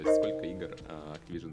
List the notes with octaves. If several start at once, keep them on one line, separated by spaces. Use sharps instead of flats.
D#4 A#4 C5 D#5